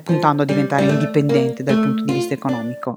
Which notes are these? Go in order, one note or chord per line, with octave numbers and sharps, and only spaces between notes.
F3
G3
G3
A3
A#3
A3
F4
D4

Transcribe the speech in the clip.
puntando a diventare indipendente dal punto di vista economico,